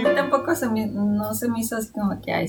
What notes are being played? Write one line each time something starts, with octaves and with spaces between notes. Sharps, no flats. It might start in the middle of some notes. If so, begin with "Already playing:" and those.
F4 D5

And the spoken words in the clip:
a mí tampoco se me, no se me hizo así como que, ay,